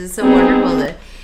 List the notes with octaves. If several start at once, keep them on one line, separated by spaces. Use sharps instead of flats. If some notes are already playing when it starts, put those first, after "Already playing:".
B3 C4 D#4 G#4